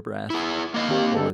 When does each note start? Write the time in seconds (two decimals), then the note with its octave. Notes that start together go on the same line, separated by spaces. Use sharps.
0.30 E4 G#4
0.74 A#3 D#5 F5
0.89 D#3 C4 G4
1.15 D3 G#3 A4